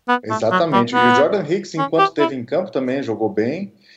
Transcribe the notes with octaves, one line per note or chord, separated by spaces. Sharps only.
B3
A3
F#3
G3
B3
C#4
G4
E4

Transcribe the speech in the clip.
Exatamente. E o Jordan Hicks, enquanto teve em campo, também jogou bem.